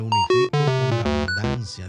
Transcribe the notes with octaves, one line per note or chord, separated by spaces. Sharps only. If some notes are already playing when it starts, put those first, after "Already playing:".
A#5
F#4
D3
C3
A#2
D2
F#6
C#2